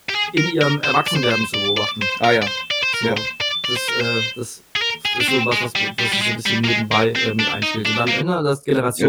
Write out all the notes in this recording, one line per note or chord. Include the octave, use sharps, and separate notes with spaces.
G4
G#4
A#4
A#4
C5
D5
C5
D5
C5
D5
D5
C5
A#4
D5
C5
D5
C5
A#4
C5
D5
D5
C5
A#4
C5
G#4
A#4
G#4
D4
C4
G#3
G3
G3
G3
G#3
G3
A#3
G#3
A#3
C4
D4
D#4
D4
A#3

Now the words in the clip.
in ihrem Erwachsenwerden zu beobachten. Ah ja. So, ja. Das, äh, das ist so was, was, was sich so ein bisschen nebenbei äh, mit einspielt. Und dann ne, das Generation.